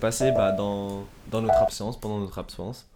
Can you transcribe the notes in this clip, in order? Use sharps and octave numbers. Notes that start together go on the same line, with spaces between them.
D5 E5
D5 E5
E5 F#5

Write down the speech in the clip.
passé bah, dans, dans notre absence, pendant notre absence.